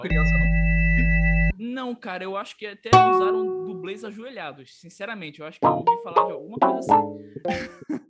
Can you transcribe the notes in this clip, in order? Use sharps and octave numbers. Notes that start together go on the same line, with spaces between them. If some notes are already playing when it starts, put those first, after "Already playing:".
G1 E3
F#4
F#2 B2 D3 D#4 F4 D#5
A#4
G#4 A#4 C5 C#5 D#5
F#3 G3 C4 C#4 E4
G#2 D4 A4
F3 G5